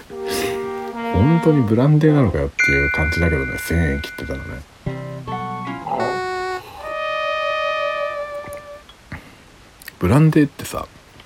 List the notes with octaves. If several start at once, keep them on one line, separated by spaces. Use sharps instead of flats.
A#3 G4
A#3
C#3 E3 F3 C4 D#4
F#6 C7 D7
C3 E3 G3 C4
B2 F#3 G3 A4 F#5 C#6
C#4 E4 F4
F#4
D5 D#5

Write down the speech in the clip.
本当にブランデーなのかよっていう感じだけどね1,000円切ってたのね。ブランデーってさ